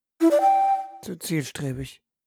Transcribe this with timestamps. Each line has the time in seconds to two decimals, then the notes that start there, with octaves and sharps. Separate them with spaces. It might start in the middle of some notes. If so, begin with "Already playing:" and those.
0.21 E4
0.31 D5
0.41 G5